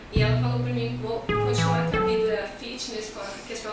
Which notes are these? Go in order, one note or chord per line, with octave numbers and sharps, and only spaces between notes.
B2
A2 G#4
E3
F#3 A4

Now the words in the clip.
E ela falou pra mim que vou continuar com a vida fitness, com a questão